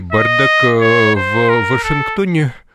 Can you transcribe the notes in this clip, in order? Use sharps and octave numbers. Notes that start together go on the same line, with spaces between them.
D#5
C#5
C5
A#4
A4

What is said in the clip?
бардак э, в Вашингтоне,